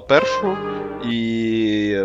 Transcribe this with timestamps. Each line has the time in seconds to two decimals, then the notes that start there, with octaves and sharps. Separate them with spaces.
0.17 D#3 G3 D4 C5
0.46 G#4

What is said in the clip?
першу, і